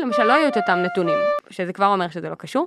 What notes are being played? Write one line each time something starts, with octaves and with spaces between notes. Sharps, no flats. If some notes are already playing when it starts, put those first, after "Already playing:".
D5
F5
D5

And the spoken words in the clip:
למשל לא היו את אותם נתונים, שזה כבר אומר שזה לא קשור.